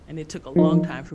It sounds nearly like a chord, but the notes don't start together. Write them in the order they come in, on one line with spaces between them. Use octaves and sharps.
F3 D#4 A#4 E3